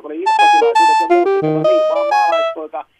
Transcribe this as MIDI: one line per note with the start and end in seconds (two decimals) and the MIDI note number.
0.26 0.38 81
0.38 0.60 80
0.61 0.70 70
0.75 1.03 81
1.10 1.23 65
1.26 1.41 67
1.42 1.60 51
1.64 1.91 75
1.95 2.09 74
2.11 2.29 80
2.32 2.49 76